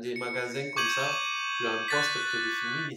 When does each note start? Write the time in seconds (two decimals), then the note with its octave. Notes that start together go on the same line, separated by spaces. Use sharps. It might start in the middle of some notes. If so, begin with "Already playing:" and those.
0.16 C#7
0.76 C#6 D6 G6 G#6 D#7 F#7
1.88 F#6 A6 B6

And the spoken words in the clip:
des magasins comme ça, tu as un poste prédéfini, mais